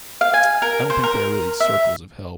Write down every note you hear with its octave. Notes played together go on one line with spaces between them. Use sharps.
F5
G#5
A#4
C5
A#4
E5